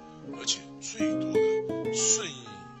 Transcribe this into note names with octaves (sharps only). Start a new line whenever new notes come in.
D#4
A4
E4
A4